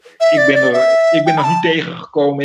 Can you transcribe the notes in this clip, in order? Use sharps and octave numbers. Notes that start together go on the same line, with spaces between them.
E5
D5
D5
E5
G5
B5
A5